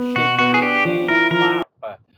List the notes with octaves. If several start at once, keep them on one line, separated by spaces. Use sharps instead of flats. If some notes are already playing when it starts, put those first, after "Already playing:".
Already playing: B3
B2 F#4
B3 F#4
G#4
D4 G4
F3
E4 A#4
F3 A#4